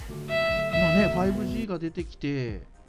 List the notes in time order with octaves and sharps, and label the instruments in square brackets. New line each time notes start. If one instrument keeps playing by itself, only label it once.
[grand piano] D3 A3 F#4 A4
[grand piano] F#2 [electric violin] E5
[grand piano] D3 A3
[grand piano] E2 [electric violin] E5
[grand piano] D3 A3 F#4
B2
B3 F#4 B4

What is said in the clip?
まあね 5G が出てきて